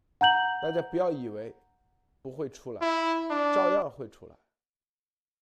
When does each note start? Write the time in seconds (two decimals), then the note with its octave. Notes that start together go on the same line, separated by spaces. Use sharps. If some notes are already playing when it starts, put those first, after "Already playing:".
0.21 F#5 A#5 G6 F#7
2.81 E4
3.30 D4